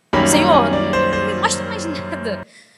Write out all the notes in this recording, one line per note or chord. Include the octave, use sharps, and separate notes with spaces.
F#2 D#3 G3 A#3 C#4 B5
A#5
G#5
D5
C5
C5